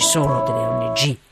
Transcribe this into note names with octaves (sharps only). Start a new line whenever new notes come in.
E4
C#5